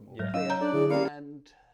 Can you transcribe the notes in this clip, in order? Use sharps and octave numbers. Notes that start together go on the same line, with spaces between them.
G#2 F#3 F6 A#6
C#4 D#4 D#5 F5 E6
C#5 A#5 G6
D4 A4 D5 F#6
D3 E4 G#4
A#3 C4 C#4 G4 D5 F5